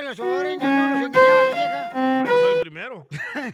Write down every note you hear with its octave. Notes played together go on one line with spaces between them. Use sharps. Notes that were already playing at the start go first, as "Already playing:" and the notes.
F#4
C#4
C5
F5
C4
B4